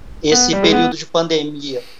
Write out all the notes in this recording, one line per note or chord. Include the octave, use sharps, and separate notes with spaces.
B3
G3
G#3
B3